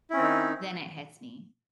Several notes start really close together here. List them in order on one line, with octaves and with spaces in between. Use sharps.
E4 C#4 C4 D#3 D#4